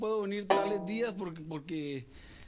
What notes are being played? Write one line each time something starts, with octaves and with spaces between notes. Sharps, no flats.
E3 G3 D#4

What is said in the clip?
puedo venir tales días porque, porque